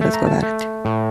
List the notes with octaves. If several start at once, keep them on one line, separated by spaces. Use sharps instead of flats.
A3 A5
A#5
A5
A3
A2